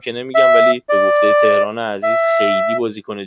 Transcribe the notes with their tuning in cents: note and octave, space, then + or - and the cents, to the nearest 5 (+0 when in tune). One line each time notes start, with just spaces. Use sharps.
E5 -5
D5 +5
E5 +10